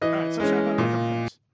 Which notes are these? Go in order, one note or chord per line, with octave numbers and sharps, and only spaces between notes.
E3 D#5
G#3 C#4
A#2